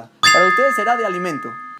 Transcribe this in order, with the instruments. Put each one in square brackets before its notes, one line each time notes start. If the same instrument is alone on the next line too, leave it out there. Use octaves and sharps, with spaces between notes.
[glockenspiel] D#6 G#6 A6 C7 F7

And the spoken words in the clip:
Para ustedes será de alimento.